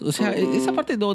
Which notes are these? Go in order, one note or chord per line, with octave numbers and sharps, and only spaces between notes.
B2
A#2
G2
C3